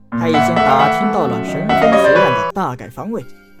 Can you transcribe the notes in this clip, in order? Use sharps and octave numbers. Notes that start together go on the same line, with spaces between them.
A#2
E3 E5 F#5
A3 E5 F#5
F5 G5
E3 E5 F#5
A3
F#2
D#3
F#2 E5 F#5
D#5 F5
G3 C#5 D#5
C5 D5
E3 B4 C#5